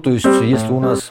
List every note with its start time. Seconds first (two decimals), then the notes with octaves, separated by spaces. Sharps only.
0.24 G3 C4
0.53 A2
0.82 G3 C4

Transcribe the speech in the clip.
то есть, если у нас